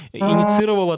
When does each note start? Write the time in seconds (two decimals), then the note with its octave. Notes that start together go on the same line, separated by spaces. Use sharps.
0.21 G3
0.27 G#3